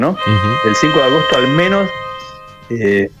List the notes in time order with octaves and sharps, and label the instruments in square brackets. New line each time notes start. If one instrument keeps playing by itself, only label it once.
[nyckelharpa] C5 D#5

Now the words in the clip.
¿no? El 5 de agosto al menos eh,